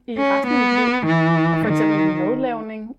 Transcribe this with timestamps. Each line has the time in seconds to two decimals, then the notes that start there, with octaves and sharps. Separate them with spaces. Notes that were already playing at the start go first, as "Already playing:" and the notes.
0.18 C#4
0.48 B3
1.07 E3
1.67 D#3